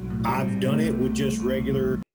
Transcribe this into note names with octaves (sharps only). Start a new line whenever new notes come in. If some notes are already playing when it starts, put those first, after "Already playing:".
Already playing: B1 F#3
A2
C3 G3
C3
C3 A3
C2
C2
C2
C2
C2
A1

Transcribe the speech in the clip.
I've done it with just regular